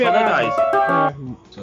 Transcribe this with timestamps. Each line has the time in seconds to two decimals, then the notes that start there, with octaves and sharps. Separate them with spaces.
0.06 F5
0.26 D5
0.43 C#5
0.58 E5
0.73 G4
0.89 C#4